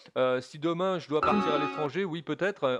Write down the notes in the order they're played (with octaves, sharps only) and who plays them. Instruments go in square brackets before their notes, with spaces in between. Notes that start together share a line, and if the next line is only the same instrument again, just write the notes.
[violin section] C#4 [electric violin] F#4 D#6 [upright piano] E6